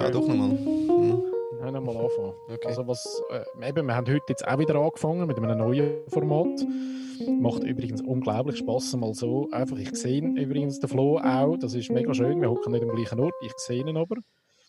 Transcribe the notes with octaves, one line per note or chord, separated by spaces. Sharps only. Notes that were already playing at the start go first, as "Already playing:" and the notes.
F#4
D#4
C4
C#4
D#4
F4
F#4
A#4
A#4
D#5
D#5
G#4
A#4
C5
C#5
C5
C5
C5
C5
C5
C#5
C5
A#4
C5
D#5
C#5
A#4
F#4
F4
C#4
C4
A#3
C4
A#3
C#4
C4
C4
C4
A#3
C4
D#4
C4
A#3
C4
C#4
C#4
C4
A#3
C4
F4
F#4
G#4
A#4
C5
C5
C5
C5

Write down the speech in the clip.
Ja, doch nochmal. Hm. Dann haben wir mal anfangen. Okay. Also was, äh, eben, wir haben heute jetzt auch wieder angefangen mit einem neuen Format. Macht übrigens unglaublich Spass, mal so. Einfach, ich sehe übrigens den Flo auch. Das ist mega schön. Wir hocken nicht am gleichen Ort. Ich sehe ihn aber.